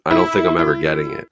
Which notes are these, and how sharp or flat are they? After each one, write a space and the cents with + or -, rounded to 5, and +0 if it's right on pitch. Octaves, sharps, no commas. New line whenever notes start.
E4 -20
E4 +25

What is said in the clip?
I don't think I'm ever getting it.